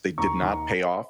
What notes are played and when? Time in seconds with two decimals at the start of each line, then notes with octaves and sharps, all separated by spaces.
0.18 D#2 A#5 C#6
0.43 D#3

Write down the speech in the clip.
They did not pay off.